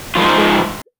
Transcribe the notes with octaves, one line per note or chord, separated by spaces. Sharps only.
G#2 F3 F4